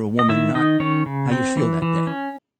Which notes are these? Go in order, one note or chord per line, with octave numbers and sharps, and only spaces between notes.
D#5
D#3 E4 E5
D#3 D#4 D#5
D#3 C#4 C#5
C#3
C4
E3
E3
C#4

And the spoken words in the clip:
a woman, not how you feel that day.